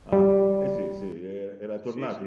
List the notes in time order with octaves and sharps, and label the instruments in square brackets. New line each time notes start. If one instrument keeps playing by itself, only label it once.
[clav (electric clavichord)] G3